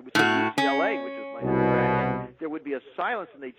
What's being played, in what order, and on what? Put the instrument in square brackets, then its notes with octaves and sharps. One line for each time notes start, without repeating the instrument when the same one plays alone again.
[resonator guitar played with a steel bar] A2 F#4
C#4
[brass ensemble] C2 B2